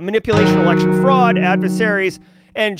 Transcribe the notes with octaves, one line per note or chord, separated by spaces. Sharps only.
D#3 F#3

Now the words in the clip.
manipulation, election fraud, adversaries. And